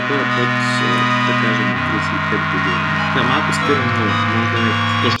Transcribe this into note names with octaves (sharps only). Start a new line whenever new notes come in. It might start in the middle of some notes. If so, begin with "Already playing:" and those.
Already playing: B2 G#3 B3
B5 D#6
B5 D#6
F#2 D#3 G#3
A#5 C#6
G#5 B5
A#5 C#6
G#2 E3 A#3 C#6 E6
B5 D#6
A#5 C#6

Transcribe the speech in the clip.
хора под, да кажем, 35 години, сега малко цитирам много, може да не е точно